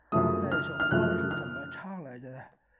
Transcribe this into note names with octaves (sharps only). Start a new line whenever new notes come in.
F#2 C#3 F3 A3 D#6
F6
F6
F#2 C#3 F3 A3 F#6
F6